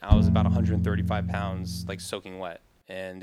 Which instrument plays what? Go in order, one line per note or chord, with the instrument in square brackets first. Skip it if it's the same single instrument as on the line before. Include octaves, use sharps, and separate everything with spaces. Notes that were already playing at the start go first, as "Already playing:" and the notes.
[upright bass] F2 A2